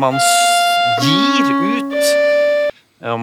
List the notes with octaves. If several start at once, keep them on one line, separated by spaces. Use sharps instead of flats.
F5
C#4
D5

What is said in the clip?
man gir ut. Om